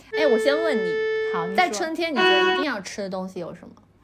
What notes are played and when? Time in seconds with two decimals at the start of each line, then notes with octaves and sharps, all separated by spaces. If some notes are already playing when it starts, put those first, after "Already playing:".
0.13 A4
2.16 E4 F#4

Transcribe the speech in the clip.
哎，我先问你，好，你在春天你觉得一定要吃的东西有什么？